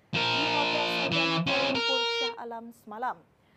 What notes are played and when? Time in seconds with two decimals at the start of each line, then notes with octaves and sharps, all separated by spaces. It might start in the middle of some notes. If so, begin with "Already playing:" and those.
0.14 F3 A#4
1.12 E3
1.47 C#4 F4
1.75 A#4